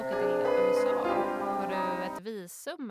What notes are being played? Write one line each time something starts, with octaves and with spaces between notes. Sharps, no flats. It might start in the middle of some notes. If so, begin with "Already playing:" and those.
Already playing: C3
D4 G#4
G#4 B4
G#3
F4
G3 G4
G3
D#4